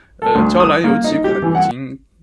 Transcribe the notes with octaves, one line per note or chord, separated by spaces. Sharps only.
A4
D2
D#6
A#3
D#4
G4
E3
F#5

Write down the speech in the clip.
呃，娇兰有几款已经